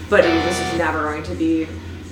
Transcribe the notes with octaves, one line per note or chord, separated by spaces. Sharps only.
C2 F#4 A#4 D5 E5 F#5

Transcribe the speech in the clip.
but it was just never going to be